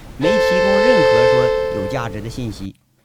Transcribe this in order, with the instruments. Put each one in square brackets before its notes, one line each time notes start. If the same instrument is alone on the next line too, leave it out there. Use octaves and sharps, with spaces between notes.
[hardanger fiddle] A4 C5